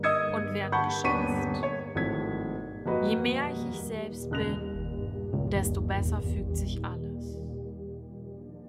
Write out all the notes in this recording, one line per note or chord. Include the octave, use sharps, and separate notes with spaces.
D#5 D#6 E6 G#6 C#7
F#5 A5 B5 C#6 G6
D#1 B3 D4 C#6 B6 D#7
C#5
G#1 A2 F3 C4 G#6 B6
F2 A#3 F#4 B4 D#5
F#1 C#3 F#6 A#6 F7
F#1
G2
C#2
G1 D#2
E2
A1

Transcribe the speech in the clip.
und wertgeschätzt. Je mehr ich ich selbst bin, desto besser fügt sich alles.